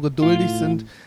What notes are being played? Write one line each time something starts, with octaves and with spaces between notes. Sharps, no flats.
A2 F4